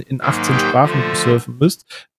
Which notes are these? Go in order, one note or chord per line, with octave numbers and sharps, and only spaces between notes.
G#2 D#3 F#3 A#3
G4 G5
D3 F3 A3